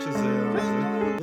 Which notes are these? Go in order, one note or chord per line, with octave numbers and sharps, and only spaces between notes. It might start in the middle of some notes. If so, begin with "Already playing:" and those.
Already playing: C#4 A4
G#3
G#3
G#4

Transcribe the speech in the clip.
שזה... כן, זה, לא, אבל-